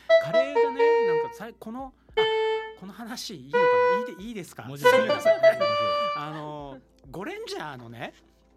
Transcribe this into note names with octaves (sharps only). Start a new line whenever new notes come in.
E5
E5
A#4
A#4
A4
B4
B4
C5
D5
E5
E5
D5